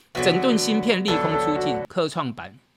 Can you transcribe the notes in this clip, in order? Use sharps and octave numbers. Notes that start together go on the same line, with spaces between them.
D3 F#3 B3 F#4
D3 F#3 B3 A4
A4
F#4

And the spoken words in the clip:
整顿芯片利空出尽，科创板